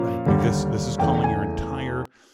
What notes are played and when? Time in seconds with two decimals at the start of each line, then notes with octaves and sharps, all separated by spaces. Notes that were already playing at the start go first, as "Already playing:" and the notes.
Already playing: A#2 F3 A#3 C#4 F5
0.26 D#2 D3 G3
0.98 E2 C#3 E3 A3 G5
1.24 G#5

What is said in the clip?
Right. Like this this is calling your entire